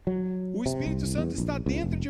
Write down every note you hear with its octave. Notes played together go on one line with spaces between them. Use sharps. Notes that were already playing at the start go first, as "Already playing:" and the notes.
F#3
C3
C2
E2
A#1
C#2
F1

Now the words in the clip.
O Espírito Santo está dentro de